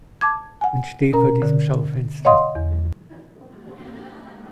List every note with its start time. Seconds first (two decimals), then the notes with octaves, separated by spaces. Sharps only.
0.21 A5 D6 G#6
0.61 F#5 G#5
1.13 B2 C#4 A#4 A#5
1.42 D3
2.25 C#5 D#5 F5 F#5 C6 D#6
2.55 E2